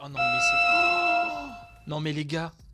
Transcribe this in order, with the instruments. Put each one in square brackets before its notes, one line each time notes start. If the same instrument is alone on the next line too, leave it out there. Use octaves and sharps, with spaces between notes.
[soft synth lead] F5 [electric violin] E6